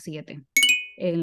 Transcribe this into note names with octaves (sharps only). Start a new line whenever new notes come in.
C#7
F#7
D#7